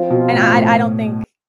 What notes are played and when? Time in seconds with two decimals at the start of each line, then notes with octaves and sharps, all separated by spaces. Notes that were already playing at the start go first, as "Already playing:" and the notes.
Already playing: F3 C4 F4
0.10 B2
0.31 A2
0.52 A2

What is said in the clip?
And I, I don't think,